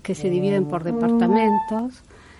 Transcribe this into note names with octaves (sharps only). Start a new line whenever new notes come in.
D3
A#3
A5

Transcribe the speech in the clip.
que se dividen por departamentos